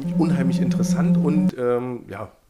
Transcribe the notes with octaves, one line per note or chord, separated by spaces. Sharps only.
F3
F#3
F3
F#3
F3
F#3
F3
F#3
F3
F#3
F3
F#3
F3
F#3